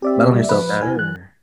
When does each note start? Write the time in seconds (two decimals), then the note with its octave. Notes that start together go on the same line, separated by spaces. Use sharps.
0.02 C4 G4 D5 E5
0.32 G3
0.49 F3 B4
0.82 E4 G#5
0.99 E3 F#6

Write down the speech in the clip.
bet on yourself, yes, sir.